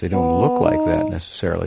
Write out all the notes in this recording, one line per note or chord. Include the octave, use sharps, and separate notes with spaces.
B3
D#4